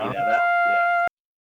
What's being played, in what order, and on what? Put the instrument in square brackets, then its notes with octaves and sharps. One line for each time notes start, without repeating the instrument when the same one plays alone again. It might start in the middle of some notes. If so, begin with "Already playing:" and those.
[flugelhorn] F5